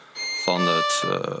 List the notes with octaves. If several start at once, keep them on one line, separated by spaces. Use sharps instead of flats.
C7
D5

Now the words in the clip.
van het uh,